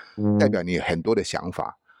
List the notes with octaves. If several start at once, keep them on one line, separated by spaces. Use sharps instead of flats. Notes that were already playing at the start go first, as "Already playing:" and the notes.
G#2